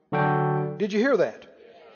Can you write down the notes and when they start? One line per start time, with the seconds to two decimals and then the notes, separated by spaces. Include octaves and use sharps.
0.12 D3 F#3 F#4 A4 D5 G5